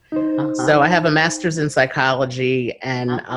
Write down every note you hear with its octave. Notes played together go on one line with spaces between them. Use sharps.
D#4 C5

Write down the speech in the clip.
Uh-huh. so i have a master's in psychology and Uh-huh.